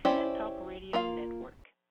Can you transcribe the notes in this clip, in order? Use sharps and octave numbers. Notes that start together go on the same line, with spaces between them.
C#4 E4 G4 C5 D5
A#3 F4 F5